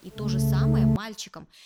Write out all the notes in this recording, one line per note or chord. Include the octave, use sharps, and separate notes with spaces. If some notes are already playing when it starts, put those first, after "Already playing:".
C#2 C#3 A3